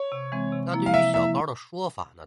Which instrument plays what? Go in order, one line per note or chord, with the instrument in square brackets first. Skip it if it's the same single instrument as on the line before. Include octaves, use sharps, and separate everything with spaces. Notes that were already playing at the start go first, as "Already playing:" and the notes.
Already playing: [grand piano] C#5
[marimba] C3
E3 G#3 C4
C3
F3 A#3 E4
[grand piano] F5
[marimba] C3 [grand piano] E5
[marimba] F3 A#3 E4 [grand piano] E5